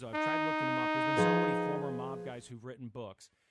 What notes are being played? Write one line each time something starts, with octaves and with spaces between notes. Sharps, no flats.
D#4
F3 G#4 B4